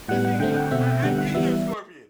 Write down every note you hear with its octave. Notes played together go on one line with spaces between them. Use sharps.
A2 G3 B3 F#5
F#5
D3 A3 C4 G5
F#5
B2 A3 C4 E5
G5
D3 G3 B3 F#5
F#5
E3 G3 B3 E5